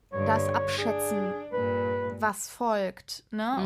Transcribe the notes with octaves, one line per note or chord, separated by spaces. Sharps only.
G2 D3 C#5
D4 G#4
G2 A#2 B4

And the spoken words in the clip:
das abschätzen, was folgt, ne?